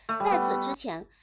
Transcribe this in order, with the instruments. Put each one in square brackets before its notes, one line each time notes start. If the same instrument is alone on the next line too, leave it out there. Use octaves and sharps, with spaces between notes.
[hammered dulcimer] A3
G3
B3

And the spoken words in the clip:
在此之前，